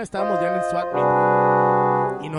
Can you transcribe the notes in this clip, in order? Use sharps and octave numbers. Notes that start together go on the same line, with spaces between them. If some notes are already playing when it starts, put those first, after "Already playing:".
F4 C5 D#5
C3 G3 D4 F#4 G#4 B4